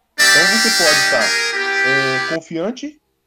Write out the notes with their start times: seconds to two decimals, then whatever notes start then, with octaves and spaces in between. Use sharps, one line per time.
0.19 G3 A#3 D4 G4 D5 E5
0.86 C#5 D#5
1.20 G#4 A#4
1.53 B3 E4 G4